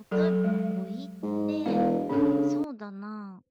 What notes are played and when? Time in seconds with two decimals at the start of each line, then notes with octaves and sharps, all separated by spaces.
0.11 F#3 A4
0.44 G#3
1.23 G#2
1.66 E1 F5
2.09 C#3 D4 A4